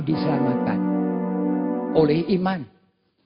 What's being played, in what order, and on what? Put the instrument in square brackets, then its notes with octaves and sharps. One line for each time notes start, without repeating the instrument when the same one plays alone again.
[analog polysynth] F#3 A#3 B3 D4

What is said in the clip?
diselamatkan. Oleh iman.